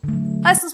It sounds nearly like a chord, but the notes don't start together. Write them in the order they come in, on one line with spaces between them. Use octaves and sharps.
D3 A3 F#3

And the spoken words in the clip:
Meistens